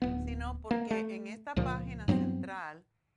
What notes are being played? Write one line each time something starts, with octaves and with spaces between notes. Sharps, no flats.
D1 B3
A#3
A3
C#2 A#2 F3
G2 F#3 B3 C4